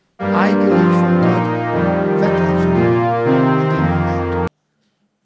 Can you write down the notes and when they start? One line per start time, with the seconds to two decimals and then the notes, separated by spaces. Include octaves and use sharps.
0.19 G2 G3 A#3
0.70 G2 F3 C4 F4
1.20 A#2 A#3 D#4
1.72 F2 D#3 G3
2.24 F2 C3 G3 D#4
2.74 A#2 A#3 F4
3.25 C3 D#3 C4
3.76 F2 D#3 A#3